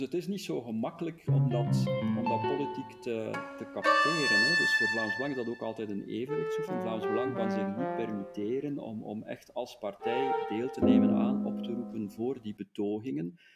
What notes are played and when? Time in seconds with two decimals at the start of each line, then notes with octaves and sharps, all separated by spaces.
1.28 C#3
1.51 F4
1.67 C2
1.87 C5
2.02 A2
2.26 A5
2.44 F#4
3.34 C#4
3.84 D#4 C#5 D5 A5
6.29 A4
6.67 F#3
7.02 G4
7.34 G3
7.77 F3
10.02 A4 A#4 G5
10.82 G#3 B3 C4 E4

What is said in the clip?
het is niet zo gemakkelijk om dat, om dat politiek te, te capteren. Hè. Dus voor Vlaams Belang is dat ook altijd een evenwichtsoefening. Vlaams Belang kan zich niet permitteren om, om echt als partij deel te nemen aan op te roepen voor die betogingen.